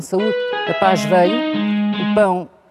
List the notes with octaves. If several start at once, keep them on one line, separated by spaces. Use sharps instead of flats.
B4
G#4
E5
G#3
D#4
G#3
G#3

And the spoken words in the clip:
saúde, a paz veio, o pão,